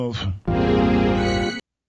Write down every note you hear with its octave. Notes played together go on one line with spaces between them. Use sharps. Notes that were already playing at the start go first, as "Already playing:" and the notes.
A1 E2 G2 G3 A#3 C4 F4 G#4
F#6 B6 C#7